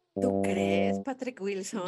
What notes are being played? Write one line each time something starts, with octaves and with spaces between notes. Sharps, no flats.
G2
G2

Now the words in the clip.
¿Tú crees, Patrick Wilson?